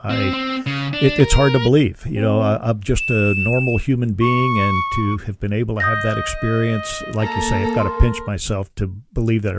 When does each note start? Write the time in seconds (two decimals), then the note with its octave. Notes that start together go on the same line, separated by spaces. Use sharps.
0.10 C4
0.33 C4
0.66 C#3
0.93 D4
1.20 A#4
2.16 C4
2.99 E7
4.21 C#6
5.80 D#5 D#6 G6 A#6
7.20 A#3 A4 A#5
7.80 A#4 C6